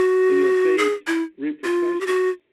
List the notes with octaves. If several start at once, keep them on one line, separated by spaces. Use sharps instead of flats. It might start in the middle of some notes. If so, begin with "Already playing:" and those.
Already playing: F#4
G#4
E4
F4
G4
F#4